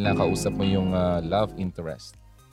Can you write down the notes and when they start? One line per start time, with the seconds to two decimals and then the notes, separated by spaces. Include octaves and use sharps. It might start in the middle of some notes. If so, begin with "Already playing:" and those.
0.04 G#1 G#2 F3 C4 D#7
0.63 F7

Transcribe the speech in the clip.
nakausap mo yung ah, love interest.